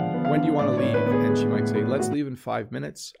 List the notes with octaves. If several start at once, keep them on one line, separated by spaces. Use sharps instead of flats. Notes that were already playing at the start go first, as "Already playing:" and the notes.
Already playing: D3 F3 G#3 B3 D5 F5 F#5
B3
F5
D3
A2 D5
C#5
A2
B4
B3
G#4
G#3
A2
A2
A2 F#4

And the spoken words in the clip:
when do you want to leave? And she might say, let's leave in five minutes.